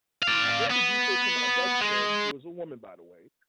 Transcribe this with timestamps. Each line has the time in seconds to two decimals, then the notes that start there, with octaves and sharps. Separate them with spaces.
0.23 D5 F5
0.70 B3
1.81 G#3